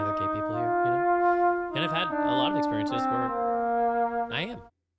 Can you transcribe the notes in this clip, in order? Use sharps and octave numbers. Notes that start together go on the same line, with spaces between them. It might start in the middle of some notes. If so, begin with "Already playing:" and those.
Already playing: D#4
F4
D#4
D4
D4
C4
A#3